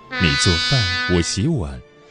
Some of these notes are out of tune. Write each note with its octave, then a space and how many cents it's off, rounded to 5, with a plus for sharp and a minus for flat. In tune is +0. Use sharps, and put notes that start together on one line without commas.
B3 +15